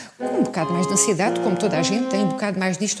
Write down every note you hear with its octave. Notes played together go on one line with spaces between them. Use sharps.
B2 G#3 B3 C4
C#3 G#4 C6
A#2 F3
C4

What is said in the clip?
com um bocado mais de ansiedade, como toda a gente tem um bocado mais disto